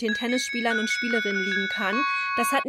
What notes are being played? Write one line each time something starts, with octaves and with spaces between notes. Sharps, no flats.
G#6
C#7
C#7
F#6
C#7
F#6
F#6
G#6
G#6
C#6